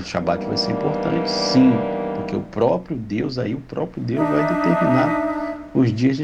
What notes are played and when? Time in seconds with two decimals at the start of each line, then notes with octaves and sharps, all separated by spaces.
0.19 D#3 E3 G3 A#3 B3 D4
4.16 D4 D#4 E5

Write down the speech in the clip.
Shabat vai ser importante, sim, porque o próprio Deus aí, o próprio Deus vai determinar os dias de